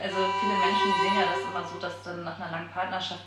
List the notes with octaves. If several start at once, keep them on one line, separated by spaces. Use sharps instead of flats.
G4 B5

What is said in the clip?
Also viele Menschen, die sehen ja das immer so, dass dann nach einer langen Partnerschaft,